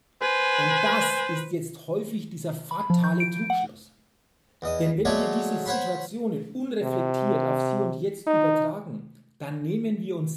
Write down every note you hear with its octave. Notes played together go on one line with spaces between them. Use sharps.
B4 C5 G#5
B5
F3
G6
D7
F#5
E2 D#5
F#3 G#3 A3 F#4 C#5 D5
C5 C#5 F#5 B5 C6
C3
D#4